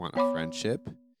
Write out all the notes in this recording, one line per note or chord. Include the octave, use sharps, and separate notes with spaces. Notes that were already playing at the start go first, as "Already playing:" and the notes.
B3 C#5 B5 D6